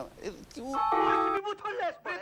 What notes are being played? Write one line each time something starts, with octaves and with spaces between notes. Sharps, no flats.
G#5 A5 C#6 E6
E4 F#4 A4 F5 G5 D6
D#6 E6 G#6
G5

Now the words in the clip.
Ε, τι, ου, Όχι, μη μου το λες, μωρέ.